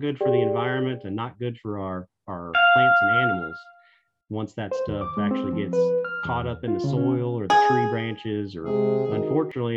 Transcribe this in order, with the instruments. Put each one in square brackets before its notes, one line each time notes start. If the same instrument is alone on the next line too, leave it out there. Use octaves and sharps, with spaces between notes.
[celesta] G4 G#4 D5 G5
[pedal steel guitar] F5
[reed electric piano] C5
D#2
D6
G#3
C4
F3
B4
F6
E2
F4
C#3
C#4
[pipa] G#4
[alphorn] C3 [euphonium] G#3 [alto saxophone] G#4
[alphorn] D#3 [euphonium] F#4